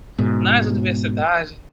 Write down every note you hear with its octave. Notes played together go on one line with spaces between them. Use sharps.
G#2 B2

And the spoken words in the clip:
nas universidades,